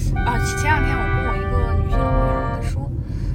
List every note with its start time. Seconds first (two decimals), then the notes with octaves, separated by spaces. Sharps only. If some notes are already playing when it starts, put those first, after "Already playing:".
0.16 G4 F#5 G5
0.68 E4
1.24 D5
1.92 C3 A#3 D5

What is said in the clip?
啊，前两天我跟我一个女性的候选人，我在说